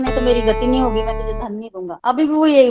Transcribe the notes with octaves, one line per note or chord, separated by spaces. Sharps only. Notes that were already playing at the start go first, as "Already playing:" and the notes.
D1 A3